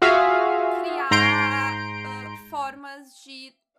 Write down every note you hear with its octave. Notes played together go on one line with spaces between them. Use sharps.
F4 F#4 G#4 E5 F5
G#2 A#5 C6 G6 D7